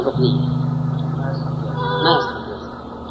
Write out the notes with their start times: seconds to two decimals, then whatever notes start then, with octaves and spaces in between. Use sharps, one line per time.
0.15 C3 D#3 B3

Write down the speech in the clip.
الركنية. ما يسقط